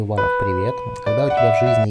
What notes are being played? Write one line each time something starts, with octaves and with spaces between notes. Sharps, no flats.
B4
D5
F#5
E5
E5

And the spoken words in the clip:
Уваров, привет. Когда у тебя в жизни